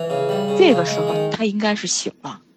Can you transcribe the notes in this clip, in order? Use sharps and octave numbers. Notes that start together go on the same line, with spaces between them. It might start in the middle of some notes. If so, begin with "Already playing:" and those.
Already playing: E3
C#3
G3
C#3
C#3
G#3
D#3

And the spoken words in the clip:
这个时候他应该是醒了，